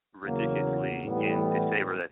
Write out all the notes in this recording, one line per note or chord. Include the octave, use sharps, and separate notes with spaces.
E2 C#3 F#3 A#3
A2 E3 G3 B3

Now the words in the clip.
ridiculously in the favor that